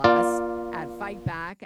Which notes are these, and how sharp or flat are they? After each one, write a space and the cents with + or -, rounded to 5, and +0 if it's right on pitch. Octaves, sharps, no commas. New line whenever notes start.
A#3 +25 F4 -5 D5 +0